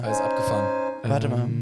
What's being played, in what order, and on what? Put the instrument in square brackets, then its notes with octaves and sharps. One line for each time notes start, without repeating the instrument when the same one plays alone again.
[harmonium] C#4 D#4 C5 G#5